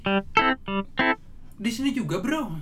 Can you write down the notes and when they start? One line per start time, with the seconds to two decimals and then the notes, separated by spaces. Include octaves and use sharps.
0.06 G3
0.37 C4 E4 A4
0.68 G3
0.99 C4 E4 A4